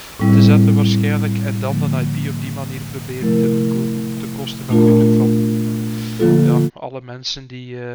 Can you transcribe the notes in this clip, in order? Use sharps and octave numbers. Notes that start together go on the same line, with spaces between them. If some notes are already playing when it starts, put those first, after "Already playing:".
A2 G3 C4 E4
D3 F3 A#3
C3 F3 A3 E4 A#4
A#2 A3 D4 F4 A#4
D3 F3 A#3 F4 A4